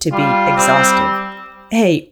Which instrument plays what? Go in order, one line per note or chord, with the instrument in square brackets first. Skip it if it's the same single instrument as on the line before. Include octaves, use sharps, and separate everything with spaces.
[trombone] G3 [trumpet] F4
[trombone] G3 [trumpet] C4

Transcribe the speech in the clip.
to be exhaustive. Hey,